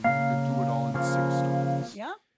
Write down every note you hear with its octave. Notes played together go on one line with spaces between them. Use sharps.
C#3 F3 A#3 F5
C#3 F3 A#3